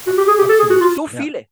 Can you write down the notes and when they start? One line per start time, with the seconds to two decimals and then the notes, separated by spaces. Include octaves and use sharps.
0.07 F#4
0.18 G4
0.28 G#4
0.38 G4
0.49 A4
0.59 G#4
0.70 F#4
0.80 F4